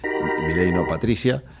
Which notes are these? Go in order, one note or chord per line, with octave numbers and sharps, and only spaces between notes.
D#4 F#4 G4 A#4 A#5 B5